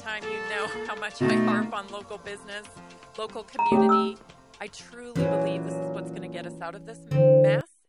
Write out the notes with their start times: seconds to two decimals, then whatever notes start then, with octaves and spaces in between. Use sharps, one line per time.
0.22 A4
1.20 B2 A3 D#4
3.59 A#5
3.72 A3 G4
3.89 E6
5.16 A#2 E3 F#3 C#4 B4
7.11 D3 E3 C4